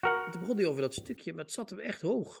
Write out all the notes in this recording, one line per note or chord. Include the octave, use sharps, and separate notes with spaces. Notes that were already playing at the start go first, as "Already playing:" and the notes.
F#4 A#4 F#5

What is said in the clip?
En toen begon hij over dat stukje, maar het zat hem echt hoog.